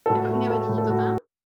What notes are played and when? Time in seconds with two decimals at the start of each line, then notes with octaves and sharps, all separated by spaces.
0.06 A4
0.10 A2 F#4
0.29 A3
0.49 A3 A4
0.69 A2
0.78 A4
0.89 A2 F#4